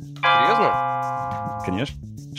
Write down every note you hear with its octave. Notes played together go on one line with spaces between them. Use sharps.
C5 F5 G#5 B5 C6 D6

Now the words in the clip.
Серьезно? Конечно.